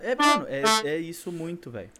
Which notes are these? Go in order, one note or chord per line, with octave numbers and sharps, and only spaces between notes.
D4
A3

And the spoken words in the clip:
É, mano, é, é isso muito, velho.